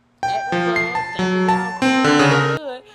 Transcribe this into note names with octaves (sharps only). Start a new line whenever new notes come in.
G5
F3
C7
A5
F#3
A5
C4
D3
C#3
A#4